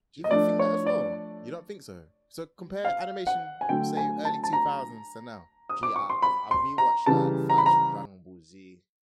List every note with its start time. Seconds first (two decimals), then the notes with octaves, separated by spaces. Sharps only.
0.24 D#5
0.31 F3 A3 D4 D5
0.59 C#5
0.87 D5
2.85 F5
3.27 F#5
3.61 G#5
3.69 D3 F#3 A3 G5
3.97 G#5
4.25 A5
4.44 A5
4.53 A#5
5.69 D#6
5.83 D6
5.96 C#6
6.10 C6
6.22 B5
6.51 C6
6.78 A#5
7.06 C#3 E3 G3 A5
7.50 A#5
7.58 B5
7.66 A#5